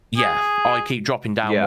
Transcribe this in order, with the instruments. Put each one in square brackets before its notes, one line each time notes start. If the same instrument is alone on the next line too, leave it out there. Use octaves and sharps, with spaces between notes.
[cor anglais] G#4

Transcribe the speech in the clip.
Yeah, I keep dropping down Yeah.